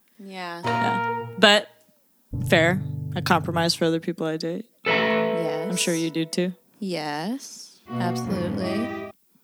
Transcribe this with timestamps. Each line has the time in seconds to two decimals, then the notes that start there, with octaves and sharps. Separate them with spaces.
0.64 A#2 A#4 B4 A#5
2.33 G2 B2 D3
4.86 A4 B4 D5 E5 A#5
7.87 B2 A#3 F#4
8.25 F2 G#2 C#3 F3 F#3
8.61 E4 G4 D#5